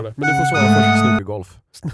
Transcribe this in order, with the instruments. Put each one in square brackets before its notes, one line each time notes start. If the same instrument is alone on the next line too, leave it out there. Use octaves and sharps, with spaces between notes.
[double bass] C#3 [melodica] F#5
[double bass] G#2 A3 [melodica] F#5 D#6